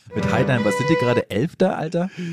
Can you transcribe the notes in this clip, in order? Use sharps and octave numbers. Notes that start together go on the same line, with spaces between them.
F#2 C#3 G3 B4
B4